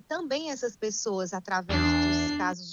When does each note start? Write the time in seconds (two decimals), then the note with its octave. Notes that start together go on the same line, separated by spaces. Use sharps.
1.69 E2 D4 C7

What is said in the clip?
também essas pessoas, através dos casos